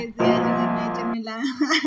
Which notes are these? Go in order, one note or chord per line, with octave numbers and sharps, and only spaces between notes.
C2 A#2 F3 G#3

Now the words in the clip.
Sí, sí, ayúdenme, échenme la,